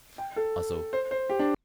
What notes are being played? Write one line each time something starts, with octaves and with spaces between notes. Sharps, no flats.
G5
A4
C5
C5
G4
D4